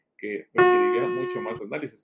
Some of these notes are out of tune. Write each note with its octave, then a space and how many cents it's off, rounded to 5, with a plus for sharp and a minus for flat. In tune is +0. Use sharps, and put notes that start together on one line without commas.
F#4 -40